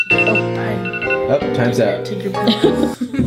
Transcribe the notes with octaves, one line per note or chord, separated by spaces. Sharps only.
A#2 F3 D#4 G#4 A#4 C5 F5
D#4 G4 C5 C7
B2 G3 B3 D4 A#4 F#5
G#4 C#5 D#5 G#5 C#6
D#2 D#3 G3 A#3 B3 C#4 D4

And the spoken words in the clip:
Oh, bye. oh, time's Take your, up. take your pills.